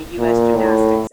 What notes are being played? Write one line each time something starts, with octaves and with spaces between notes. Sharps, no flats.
A#2
A2